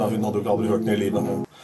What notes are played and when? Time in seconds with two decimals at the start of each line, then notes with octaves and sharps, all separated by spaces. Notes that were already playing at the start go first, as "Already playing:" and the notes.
Already playing: B2 G3 A#3
0.52 A2 F3 A3
1.13 C3 F3 G#3